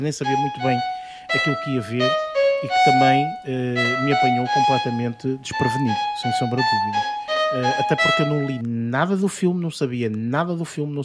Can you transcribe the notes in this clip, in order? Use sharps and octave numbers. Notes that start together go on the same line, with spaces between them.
G#5
F#5
E5
D#5
C#5
F#5
E5
F#5
G#5
A5
G#5
F#5
A5
G#5
D#5
G#5
E5